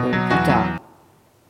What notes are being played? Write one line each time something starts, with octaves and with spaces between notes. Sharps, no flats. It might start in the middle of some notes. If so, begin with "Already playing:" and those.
Already playing: B2
F#3
E2 F#4
F#3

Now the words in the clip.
euh, plus tard.